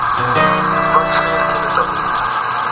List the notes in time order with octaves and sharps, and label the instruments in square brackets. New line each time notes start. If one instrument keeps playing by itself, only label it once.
[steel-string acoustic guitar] B2 C4
[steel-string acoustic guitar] D#3 F#3 [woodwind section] G#4 C#5 D#5
[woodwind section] D5 E5